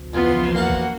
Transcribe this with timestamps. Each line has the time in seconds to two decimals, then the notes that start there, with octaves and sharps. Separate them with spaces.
0.14 E2 E3 F3 B3 F4 C6
0.55 E2 A#3 F#4 F5 F#5 A5